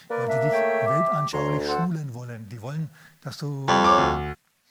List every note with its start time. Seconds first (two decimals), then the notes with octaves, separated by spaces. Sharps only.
0.10 A#3 A#4 B4 D5
0.29 D4 E5
0.52 A3 C#5 G5
0.86 G4
1.33 D2 C#5 A#5 C6
1.68 A4 C5 F#5
3.68 F2 G3
3.84 C#5 D6
3.98 D2